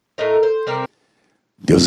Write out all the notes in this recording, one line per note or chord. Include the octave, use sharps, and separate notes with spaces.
A2 A3 D#4 A#4
C5
C3 G3 C4 A#4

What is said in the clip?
Deus,